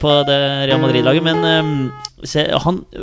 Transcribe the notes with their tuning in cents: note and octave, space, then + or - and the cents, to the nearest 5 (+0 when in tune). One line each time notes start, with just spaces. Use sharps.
F5 +25
D#3 +15
G#4 +25